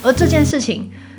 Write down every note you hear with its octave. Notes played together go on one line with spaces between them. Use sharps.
F2 C3 G#3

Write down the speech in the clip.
而这件事情。